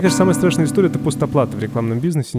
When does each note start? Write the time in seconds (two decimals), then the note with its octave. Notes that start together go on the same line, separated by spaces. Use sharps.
0.04 C#2 A2 B3 C4 D4 A#5